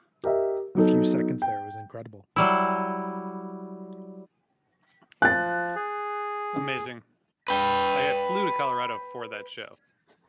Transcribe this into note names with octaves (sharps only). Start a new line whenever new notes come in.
G4 A#4 D#5 E5
F#3 B3 D#4 A4
G5
F#3 G3 E4
F3 F#6 A6
G#4
B4 G5